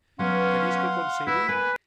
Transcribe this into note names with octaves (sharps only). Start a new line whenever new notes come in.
F#3 B3 C#4 F5 F#5 C6
E4 F#4 B4
A#3 B4 G#5